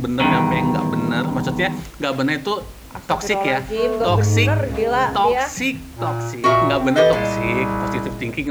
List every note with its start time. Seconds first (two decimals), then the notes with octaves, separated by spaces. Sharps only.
0.20 E2 G2 D#3
3.75 A3
4.04 G#2
4.67 C#2
5.97 A#2
6.44 A#2 F#4 A#4 E5
6.79 C4
6.96 E3 G4 A4 D#5
7.13 C2 A#2 G#3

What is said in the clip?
bener sampai yang nggak bener. Maksudnya nggak bener itu toxic ya. Bener, gila toxic, toxic, nggak bener toxic, positive thinking